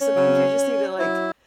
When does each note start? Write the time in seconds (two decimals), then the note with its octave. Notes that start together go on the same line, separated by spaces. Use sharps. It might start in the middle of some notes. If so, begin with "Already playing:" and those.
Already playing: C#4
0.16 C#3 F#3
0.99 F#3 E4